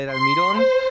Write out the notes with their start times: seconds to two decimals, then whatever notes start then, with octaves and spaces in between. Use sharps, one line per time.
0.13 C6
0.55 C5